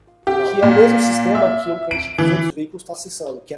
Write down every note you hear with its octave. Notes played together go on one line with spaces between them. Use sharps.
G4
A#2
E5
D7
E3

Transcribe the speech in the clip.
Que é o mesmo sistema que um cliente de 200 veículos está acessando, que a